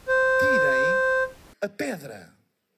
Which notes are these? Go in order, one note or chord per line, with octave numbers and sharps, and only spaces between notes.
C5